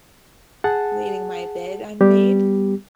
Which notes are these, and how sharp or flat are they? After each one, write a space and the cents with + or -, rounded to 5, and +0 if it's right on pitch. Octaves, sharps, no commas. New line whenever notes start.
G#4 +0 F#5 +0 A5 +0
G3 +0 B3 +0 G4 +0